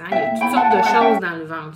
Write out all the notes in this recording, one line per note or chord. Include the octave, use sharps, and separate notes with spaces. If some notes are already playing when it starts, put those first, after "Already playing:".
E4 E5 G5
E4 G5 B5
F#5 A5
E4 F#5 A5
F#5 A5
C#4 E5 G5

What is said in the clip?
Hein? Il y a toutes mhm. sortes de choses dans le ventre.